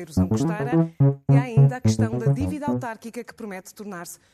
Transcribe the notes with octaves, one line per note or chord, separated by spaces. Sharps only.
F#2
A2
C#3
E3
C#3
E3
C#3
C#3
C#3
A2
A2
B2
C#3
F#2
B2